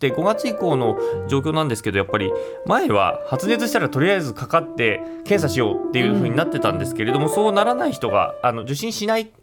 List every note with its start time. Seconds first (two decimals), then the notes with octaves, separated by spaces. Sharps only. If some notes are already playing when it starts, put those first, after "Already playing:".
0.10 C5
0.22 C5
0.34 D5
0.47 D5
0.59 A#4
0.71 G4
0.84 G4
0.97 A#4
2.09 C5
2.20 A#4
2.31 C5
3.09 D5
3.33 C5
3.46 D4
4.59 E4
4.84 E4
5.33 E4
5.58 F4
5.71 G4
5.84 E4
5.96 F4
6.08 D4
6.21 E4
6.33 D4
6.46 E4
6.58 E4
7.08 G4
7.20 A4
7.33 D5
7.45 E5
7.58 D5
8.08 D5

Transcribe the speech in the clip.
で、5月以降の状況なんですけど、やっぱり 前は発熱したらとりあえずかかって検査しようっていうふうになってたんですけれども、そうならない人があの受診しない。